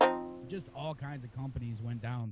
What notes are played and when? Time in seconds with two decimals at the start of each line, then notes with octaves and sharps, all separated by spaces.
0.01 F3 C4 D#4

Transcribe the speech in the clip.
just all kinds of companies went down.